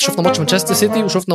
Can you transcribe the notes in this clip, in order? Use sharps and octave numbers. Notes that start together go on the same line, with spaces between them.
G#3 C#4
G#2 C4
D#3 B3
G#2 A#3
D#3 A3